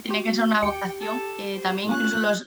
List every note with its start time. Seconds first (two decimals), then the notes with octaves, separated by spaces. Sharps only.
0.10 F#4 G4
0.62 D#2 G4 G5 D6 C#7
1.02 A4
1.55 C5
1.89 A#3 C#4 F4 C#5 F#6